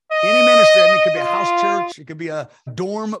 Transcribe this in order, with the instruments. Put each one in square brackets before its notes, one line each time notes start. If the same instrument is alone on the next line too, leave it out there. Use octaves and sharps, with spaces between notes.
[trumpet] D#5
F4